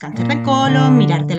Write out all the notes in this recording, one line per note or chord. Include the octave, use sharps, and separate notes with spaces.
A#2
D3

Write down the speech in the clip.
cáncer de colon, mirarte el